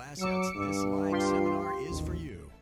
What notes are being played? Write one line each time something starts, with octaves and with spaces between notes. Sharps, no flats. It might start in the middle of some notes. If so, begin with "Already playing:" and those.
F#3 D6 E6 C#7
G2
F4 G4 C6
A1 D#2